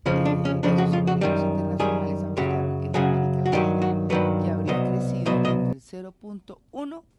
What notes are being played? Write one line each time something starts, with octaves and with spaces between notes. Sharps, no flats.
F2 C#3 F3 C#4
D4
C#4
F2 C#3 F3 D4
F#4
F4
F#4
F#2 D#3 G3
F#2 D#3 G3 G#4
F#2 C#3 F#3 G4
F#2 C#3 F#3 G#4
F#4
G2 D#3 F#3 G4
F#4
G2 D#3 F#3 B4
C2 B2 F#3 D#5
C2 B2 F#3 D#5
D#5